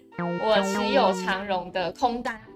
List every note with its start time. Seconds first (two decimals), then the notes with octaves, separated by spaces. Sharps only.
0.18 F3 A#4
0.56 G3
0.75 G#3
0.93 G3
1.12 F#3